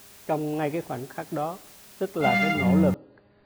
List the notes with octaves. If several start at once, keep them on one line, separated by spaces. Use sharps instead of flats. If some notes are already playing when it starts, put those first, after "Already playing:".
G3 F5
F#2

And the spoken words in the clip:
trong ngay cái khoảnh khắc đó tức là cái nỗ lực